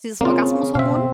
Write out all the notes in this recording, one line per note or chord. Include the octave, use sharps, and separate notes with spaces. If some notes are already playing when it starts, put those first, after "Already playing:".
C#3 A#3 C4 F4
B2 C4 E5 F5